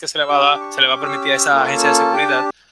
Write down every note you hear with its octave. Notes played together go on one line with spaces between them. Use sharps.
E6
D4 G4 D6
D6
C#6
C#4 G4 D6
E6
D6
E6
A#3 C#4 F4 A4
A5
D4 G4 G5
A5